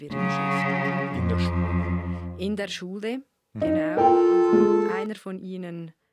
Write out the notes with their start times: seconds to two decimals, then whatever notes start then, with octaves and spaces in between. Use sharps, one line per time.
0.11 C#3 F#3
1.15 F2
3.61 D#4
3.97 F4 A4 A#4 G5 A5
4.53 G#3